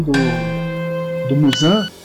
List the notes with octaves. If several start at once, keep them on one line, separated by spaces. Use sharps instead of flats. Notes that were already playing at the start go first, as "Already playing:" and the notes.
E3 C5 G5
F#6